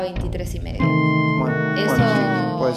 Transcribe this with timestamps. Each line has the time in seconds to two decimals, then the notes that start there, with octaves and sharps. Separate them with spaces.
0.16 D#1 A1
0.80 C3 D#3 E3 A3 C4 C6
1.48 F#4
1.99 B2 G#3 C4